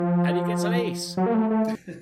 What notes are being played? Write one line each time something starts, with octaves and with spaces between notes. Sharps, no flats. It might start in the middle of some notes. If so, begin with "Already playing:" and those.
Already playing: F3
F#3
A#3
A3
A3